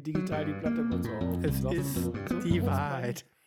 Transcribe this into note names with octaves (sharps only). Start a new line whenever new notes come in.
F#3
G2
A#3
F2
A2
F2
C2
C#3
F2
G2
B3
F#2